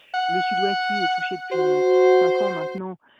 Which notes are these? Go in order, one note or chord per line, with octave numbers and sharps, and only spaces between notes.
F#5
F#4 C5